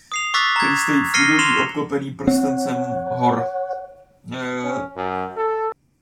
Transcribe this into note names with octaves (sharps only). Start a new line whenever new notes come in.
D#6 C7 F7
C#6 D6 E6 F#6 A6 B6
A#5 G#6
F6 A#6 C7 C#7 D#7 G7
C6 E7 F7 G7
C4 C#5 F#5
C#4
F#2
A4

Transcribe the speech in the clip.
který stojí v údolí obklopený prstencem hor. Eh,